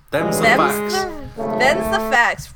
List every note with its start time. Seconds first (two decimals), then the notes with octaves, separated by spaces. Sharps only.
0.17 D2 C#3 E3 G3 G#3
1.36 G#1 F#2 C#3 A3